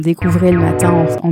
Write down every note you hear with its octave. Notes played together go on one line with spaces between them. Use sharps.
G2
G2 B2 D3
A2